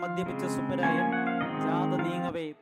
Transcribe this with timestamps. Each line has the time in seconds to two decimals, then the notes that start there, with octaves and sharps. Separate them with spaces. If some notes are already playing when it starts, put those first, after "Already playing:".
Already playing: F3 F5
0.26 C#3 G#3 C4
0.83 F3 A#3 C#4 G#5
0.98 G#5
1.12 F#5
1.27 F5
1.41 D#3 G#3 C4 D#5
1.99 F3 C4 F5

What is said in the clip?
മദ്യപിച്ച സുബ്ബരായൻ ജാഥ നീങ്ങവേ